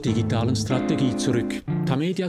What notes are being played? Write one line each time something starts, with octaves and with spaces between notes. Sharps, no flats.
D#2 G#2 A3
G#3 C4 D4 F4
D3 F3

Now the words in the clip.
digitalen Strategie zurück. Tamedia